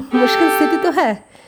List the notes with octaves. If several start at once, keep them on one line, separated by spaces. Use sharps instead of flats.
G4 A4